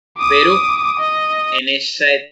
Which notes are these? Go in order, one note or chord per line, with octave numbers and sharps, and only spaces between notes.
D6 D#6
D#5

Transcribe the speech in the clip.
Pero en esa